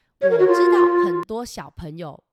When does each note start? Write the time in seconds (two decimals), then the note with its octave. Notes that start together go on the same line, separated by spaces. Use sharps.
0.22 C#5
0.30 A#4
0.39 F#4
0.48 F4